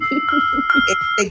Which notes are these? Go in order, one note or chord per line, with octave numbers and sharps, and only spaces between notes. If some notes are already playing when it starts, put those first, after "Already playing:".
Already playing: E6 C7
F6
F6